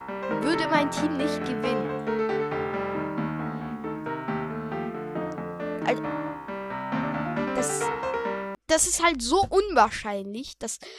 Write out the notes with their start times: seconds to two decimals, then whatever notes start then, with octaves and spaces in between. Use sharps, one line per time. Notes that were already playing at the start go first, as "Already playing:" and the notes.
Already playing: C2
0.08 G3
0.23 C5
0.31 D#3 A#4
0.42 A4
0.53 C3 A4
0.64 D4
0.74 F2 D#4
0.96 F2 D4
1.19 A3 D4
1.41 D3
1.64 D2 C5
1.85 D2 C5
2.07 A3 A#4
2.19 A4
2.29 D3 G4
2.40 A4
2.51 F1 G4
2.74 G3
2.95 D#3
3.18 D#2
3.39 D2
3.61 D2
3.84 D#3 A4
4.06 C3 A#4
4.28 D#2 G4
4.50 A3
4.72 F3 G4
4.94 D3
5.15 F2 D#4
5.38 F2
5.59 A3 D4
5.82 D#3
6.04 C2 D4
6.26 C2
6.48 G3
6.70 C3
6.92 D#2 C4
7.03 D4
7.14 D#2 D4
7.25 F4
7.36 G3 D4
7.47 C4
7.58 D3 D4
7.69 G4
7.81 C2 A#4
7.86 A4
7.91 A#4
8.03 C2 C5
8.14 A#4
8.25 G3